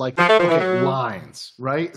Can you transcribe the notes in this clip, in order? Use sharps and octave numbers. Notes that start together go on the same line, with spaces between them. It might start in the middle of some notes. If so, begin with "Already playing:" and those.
F3
A3
F3
E3
F#3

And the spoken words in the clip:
Like, Okay, lines, right?